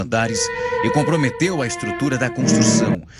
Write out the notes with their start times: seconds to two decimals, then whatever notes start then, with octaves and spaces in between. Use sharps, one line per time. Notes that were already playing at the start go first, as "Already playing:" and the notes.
0.18 A#4 B4
1.47 F4
2.39 A#2 D#3 F#3 G3 A3 E4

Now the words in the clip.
andares e comprometeu a estrutura da construção,